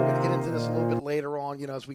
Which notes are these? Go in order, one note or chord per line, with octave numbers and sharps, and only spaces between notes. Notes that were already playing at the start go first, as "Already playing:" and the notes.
Already playing: C3 D#3 A#3 F4 C5 D#5
A#2